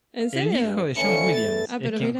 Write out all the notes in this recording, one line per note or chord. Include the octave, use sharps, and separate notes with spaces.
F5
G2
F2 D3 E3 A3 C#4 C#7
E2 A6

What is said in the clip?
¿En serio? El hijo de John Williams Ah, es quien mirá.